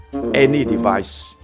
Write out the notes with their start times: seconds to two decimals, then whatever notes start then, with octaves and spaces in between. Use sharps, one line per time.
0.14 C#3
0.22 A#2
0.30 A2
0.65 A#2